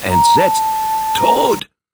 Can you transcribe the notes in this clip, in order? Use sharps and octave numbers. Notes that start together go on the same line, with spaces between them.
A#5
A5
A#5
A#5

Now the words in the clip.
entsetzt Tod.